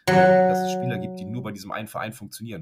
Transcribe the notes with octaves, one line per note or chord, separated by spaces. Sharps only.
F#3